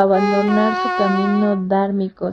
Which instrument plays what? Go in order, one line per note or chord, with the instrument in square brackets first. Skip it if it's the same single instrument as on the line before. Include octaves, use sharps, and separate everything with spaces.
[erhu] G#4
F#4